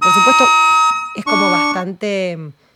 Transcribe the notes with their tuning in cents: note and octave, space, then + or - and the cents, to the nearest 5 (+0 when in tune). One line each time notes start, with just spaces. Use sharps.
A#5 +0 D#6 +40
D4 +0 C#6 +0